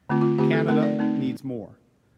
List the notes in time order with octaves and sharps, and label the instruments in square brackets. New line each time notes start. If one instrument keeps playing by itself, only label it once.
[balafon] D3 A3 C4 F4
F4
D3 A3 C4 F4 G4
A4
A3 C4 D#4 A#4
D5
A3 C4 D#4